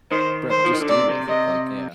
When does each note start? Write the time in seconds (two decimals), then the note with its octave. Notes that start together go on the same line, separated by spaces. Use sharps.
0.11 D#3 C5
0.50 C5
0.65 F3
0.73 D#3
0.81 D3
0.89 C3 D5
1.09 C3
1.28 C3 D#5